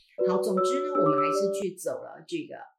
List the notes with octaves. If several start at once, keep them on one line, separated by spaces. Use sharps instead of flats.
F#4 B4 D5
F#4 C#5 E6
D4 G4 C#5 E6
D6
E6
G4 D5